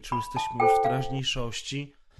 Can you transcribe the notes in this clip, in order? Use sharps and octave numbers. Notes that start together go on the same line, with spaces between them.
B5
A5
F4 A4 C5 G5
F5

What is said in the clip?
Czy jesteśmy już w teraźniejszości,